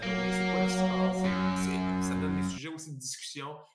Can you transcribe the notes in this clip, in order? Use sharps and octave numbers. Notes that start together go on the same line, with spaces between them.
F#3 A#3
F#2